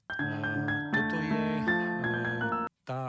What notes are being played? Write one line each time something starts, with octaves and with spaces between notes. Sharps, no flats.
G6
D3 G#6
G6
D3
G#6
A3 A6
A3
F3 A6
F3 G#6
G6
G#6
A#3 F#6
E6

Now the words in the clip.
toto je tá,